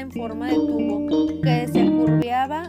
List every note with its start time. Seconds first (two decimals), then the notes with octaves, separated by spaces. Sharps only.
0.16 A#3 D4
0.49 D#4 A#4
0.79 A#3
1.11 D#4 A#4
1.43 D#3 D4
1.75 G3 A#3 D4 D#4 F4
2.07 D#3